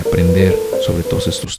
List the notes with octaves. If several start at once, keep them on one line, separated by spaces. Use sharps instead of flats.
A#4
B4
B4
A#4
A4
C5
B4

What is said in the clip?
aprender sobre todos estos